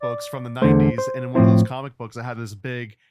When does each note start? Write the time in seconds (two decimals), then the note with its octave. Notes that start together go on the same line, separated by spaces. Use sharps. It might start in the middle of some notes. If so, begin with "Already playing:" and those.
Already playing: D5
0.62 E2 D3 A3 C5
0.98 C5
1.35 A2 F3 C4 E4 C5